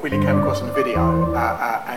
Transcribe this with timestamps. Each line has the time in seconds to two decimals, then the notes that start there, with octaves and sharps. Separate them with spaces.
0.12 G2 D3 C5
0.33 D5
0.75 D5
0.95 E2 E3 C5
1.23 D5